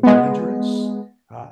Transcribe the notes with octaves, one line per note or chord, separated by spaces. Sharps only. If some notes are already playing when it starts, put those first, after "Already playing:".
G#3 B3